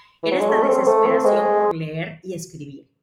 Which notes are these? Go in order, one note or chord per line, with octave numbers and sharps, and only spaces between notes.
E3
F#3
G#3
A3
C#4
C4
A3
C4
G#3